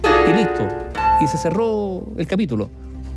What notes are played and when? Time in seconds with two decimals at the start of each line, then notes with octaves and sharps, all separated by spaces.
0.04 D4 D#4 F4 F#4 G#4 A4
0.95 G#2 A5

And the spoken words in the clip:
y listo, y se cerró el capítulo,